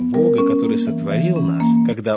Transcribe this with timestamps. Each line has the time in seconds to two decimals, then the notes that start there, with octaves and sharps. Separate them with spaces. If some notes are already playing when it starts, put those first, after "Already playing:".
Already playing: B3
0.14 G3 A#4
0.38 C#4
0.64 A#3
0.87 E3
1.11 E3
1.36 C#4
1.60 A#3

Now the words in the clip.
Бога, который сотворил нас, когда